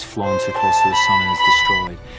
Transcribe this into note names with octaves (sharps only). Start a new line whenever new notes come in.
C5
A5
B5
B5